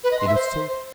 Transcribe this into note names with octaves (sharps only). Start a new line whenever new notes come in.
B4
D#5
C6
E5
C5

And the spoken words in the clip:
et le son